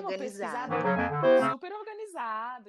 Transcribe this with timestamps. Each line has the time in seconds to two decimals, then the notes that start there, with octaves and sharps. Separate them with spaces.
0.69 G#2 D#3 E3
0.82 C#3 F#3
0.96 F2 A#3 G#5
1.10 D3
1.22 B3 E4 F#4 G4 C5
1.39 C#3 A3 C4